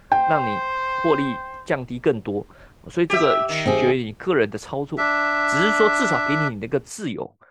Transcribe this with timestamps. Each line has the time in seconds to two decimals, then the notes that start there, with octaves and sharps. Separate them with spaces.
0.12 C5 G5
3.10 G4 E5
3.49 D#3
3.66 C4 G4 G#4
4.98 D4 E5